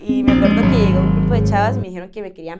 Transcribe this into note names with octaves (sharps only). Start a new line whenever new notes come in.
C4
A#1 C4
G#3
G#1 F#3
G#2
G#2